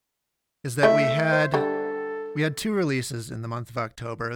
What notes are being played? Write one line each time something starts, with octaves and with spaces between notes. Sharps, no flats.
A3 E4 D#5 E5
C5
D3 G3 A4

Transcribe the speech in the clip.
is that we had we had two releases in the month of October.